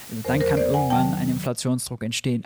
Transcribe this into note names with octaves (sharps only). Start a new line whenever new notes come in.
E2 C#3 F3 A3 A#4 C5
A#4 C5
C5 D5
F#5 G#5
D#3 F#3 G5 A5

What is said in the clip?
dann kann irgendwann ein Inflationsdruck entstehen.